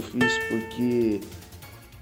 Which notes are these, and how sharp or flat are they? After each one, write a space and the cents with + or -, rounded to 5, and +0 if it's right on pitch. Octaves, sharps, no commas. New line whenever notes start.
A4 +25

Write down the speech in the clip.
fiz porque